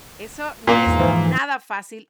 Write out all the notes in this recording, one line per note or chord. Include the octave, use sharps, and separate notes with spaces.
A#2 A#3
E2 G#2
G#2 E3 F3